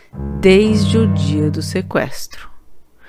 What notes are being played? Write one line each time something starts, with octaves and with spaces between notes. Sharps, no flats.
C#2
G2 D#3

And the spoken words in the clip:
desde o dia do sequestro.